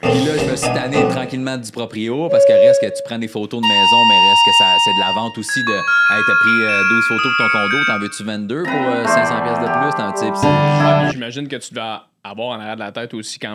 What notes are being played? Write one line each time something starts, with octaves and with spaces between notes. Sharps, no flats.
E2 C#3 A3 A#3 C4
D#2 C#3
B3 D4 D#4 E5 G#5
F3 A3 B3 C4 D4
C#5
A#5
G#6
C#6
F6
D#7
D7
E7
D#6
C#7
G6
A#1 C4 B4 A#5
E2 A3 C5 D5
G4
G3
D3
D4 E4